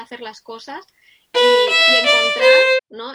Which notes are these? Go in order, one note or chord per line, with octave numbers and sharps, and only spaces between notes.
B4
E5
D5
C5